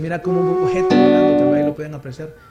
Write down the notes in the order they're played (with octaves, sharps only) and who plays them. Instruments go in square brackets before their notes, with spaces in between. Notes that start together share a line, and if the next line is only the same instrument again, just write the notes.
[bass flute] F#4
[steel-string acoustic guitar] G2 B3 D4